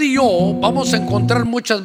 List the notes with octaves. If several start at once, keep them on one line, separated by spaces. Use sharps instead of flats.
B3
F3
F3
B3
A#2